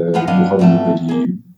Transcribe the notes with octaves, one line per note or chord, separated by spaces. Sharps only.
E2 F3 B3 F4 F#5
G2 B3 D4 D#5 F5
G#2 G3 A3 B3 A5
A#3 G#4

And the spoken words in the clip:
duchowni byli